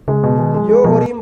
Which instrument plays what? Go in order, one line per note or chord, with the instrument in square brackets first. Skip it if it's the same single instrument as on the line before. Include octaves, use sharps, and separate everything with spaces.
[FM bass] C#3 [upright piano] G#3
[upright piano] B2
[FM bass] D#3 [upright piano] G#3
[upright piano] G#3
[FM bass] F#3
[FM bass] F3 [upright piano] G#3
[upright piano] B2 [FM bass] F3